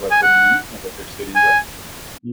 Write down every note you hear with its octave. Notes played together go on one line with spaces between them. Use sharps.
G#5
F#5
G#5